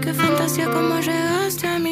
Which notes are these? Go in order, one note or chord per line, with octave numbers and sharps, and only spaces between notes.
E4
D4
A#3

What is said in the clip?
Qué fantasía cómo llegaste a mí.